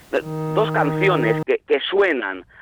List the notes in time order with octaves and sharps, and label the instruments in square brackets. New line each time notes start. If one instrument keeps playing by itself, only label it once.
[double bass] D#3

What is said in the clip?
Dos canciones que, suenan